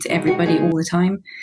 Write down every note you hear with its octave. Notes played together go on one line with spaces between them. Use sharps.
B2 G#3 D#4 F#4
F#4
D#3 G#3 D#4 G#4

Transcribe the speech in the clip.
to everybody all the time.